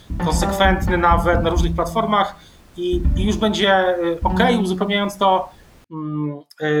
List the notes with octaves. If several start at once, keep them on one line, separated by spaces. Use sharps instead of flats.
E3
F3
F#3
G3
F#3
E3
F3
F#3
F#3
E3
D#3
D3
D#3
G3
F#3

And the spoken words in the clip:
konsekwentny nawet na różnych platformach i, i już będzie e, ok, uzupełniając to, mm,